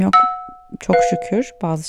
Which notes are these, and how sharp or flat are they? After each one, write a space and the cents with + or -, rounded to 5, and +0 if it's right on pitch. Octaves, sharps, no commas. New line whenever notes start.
F#5 -15 E6 -15
B4 +0 F5 +0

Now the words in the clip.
yok. Çok şükür bazı